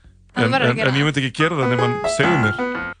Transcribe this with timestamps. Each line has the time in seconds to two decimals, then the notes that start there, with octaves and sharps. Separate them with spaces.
1.40 D#6
1.63 B3
1.79 G#4
2.04 E5
2.23 C#2
2.43 F6
2.58 B3
2.75 F2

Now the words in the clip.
Það en, að en, en ég myndi ekki gera það nema hann segði mér